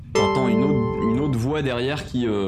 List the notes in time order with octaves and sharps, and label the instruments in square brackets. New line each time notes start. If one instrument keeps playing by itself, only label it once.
[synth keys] G3 A4 C6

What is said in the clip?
T'entends une autre, une autre voix derrière qui,